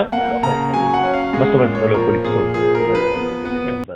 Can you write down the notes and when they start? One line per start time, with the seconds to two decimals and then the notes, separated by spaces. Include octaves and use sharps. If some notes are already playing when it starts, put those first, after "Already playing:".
0.12 A#3 F#5
0.43 C#3 A#5
0.74 F#3 G#5
0.94 F#5
1.03 C#4
1.14 F5
1.33 G#3 G#4
1.64 A#2
1.75 C#5
1.94 F3 A#4
2.24 A#2 G#4
2.54 F3 G#4
2.75 A#4
2.85 F3
2.95 B4
3.15 B3
3.45 B3